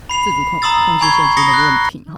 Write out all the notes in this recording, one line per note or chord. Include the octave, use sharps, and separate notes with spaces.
B5 C7 F7
A#5 C6 D#6 E6 A6
G#5 B5 C#6 G#6 C7 G7
B5 D#6 A#6 C7 C#7 G7
F#6